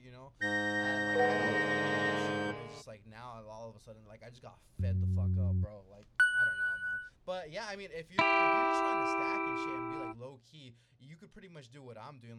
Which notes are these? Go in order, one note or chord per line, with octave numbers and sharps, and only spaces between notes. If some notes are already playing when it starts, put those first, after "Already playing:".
G#2 G6 A#6
D3 G#3 A#3 B4 F#5
F#2
F#6
E4 G4